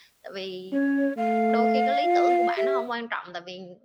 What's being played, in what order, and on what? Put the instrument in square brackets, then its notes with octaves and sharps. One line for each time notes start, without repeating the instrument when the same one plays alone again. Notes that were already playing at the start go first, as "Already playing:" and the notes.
[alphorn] C#4 [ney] C#5
[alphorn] A3 [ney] F5
[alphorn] F4
[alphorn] G4 [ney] E5